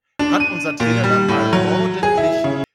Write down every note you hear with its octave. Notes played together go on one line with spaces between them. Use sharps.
D4
D#7
A#2
G3
A2
F#3
G#4
E4
C#3